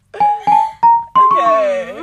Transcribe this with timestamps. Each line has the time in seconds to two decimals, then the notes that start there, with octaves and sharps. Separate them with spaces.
0.20 G#5
0.47 G#5
0.52 A5
0.83 A#5
1.16 C6
1.31 C#6
1.46 C#6